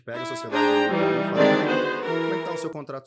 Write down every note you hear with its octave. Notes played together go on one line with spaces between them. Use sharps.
E4
D4 G#4 C5 G5 A#5
E3 G3 D#4
D3 D#3 G#3 C4 D4 D5
B3 F#4 G#4 C5
E3 A#4